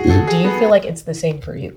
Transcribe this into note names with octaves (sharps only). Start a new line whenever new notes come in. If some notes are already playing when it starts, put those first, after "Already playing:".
Already playing: F#4 G#4
A4
G#4
B3